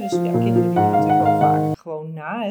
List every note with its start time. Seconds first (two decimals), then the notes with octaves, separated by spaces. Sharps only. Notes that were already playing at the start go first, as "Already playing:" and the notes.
Already playing: F5
0.12 F3
0.34 A#2
0.56 F3
0.76 G#2 F#5
0.93 F5
0.98 D#3
1.09 F#5
1.19 G#2
1.25 F5
1.41 D#3 F#5